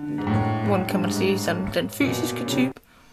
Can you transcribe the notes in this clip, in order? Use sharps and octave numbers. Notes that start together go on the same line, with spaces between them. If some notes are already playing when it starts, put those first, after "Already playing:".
Already playing: D3
G#2
A2
G#2
A2
G2
G#2
G#2
A#2
B2
C#3
C3